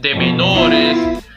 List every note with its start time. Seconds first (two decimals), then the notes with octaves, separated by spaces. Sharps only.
0.14 F2 B2
0.54 B3 E4 F4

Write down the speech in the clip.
menores,